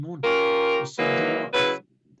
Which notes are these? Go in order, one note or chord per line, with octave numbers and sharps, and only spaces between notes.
C#4 F4 G4 A#4
E3 F#3 G#3 A#3 B4
C#3 F#3 E4 B4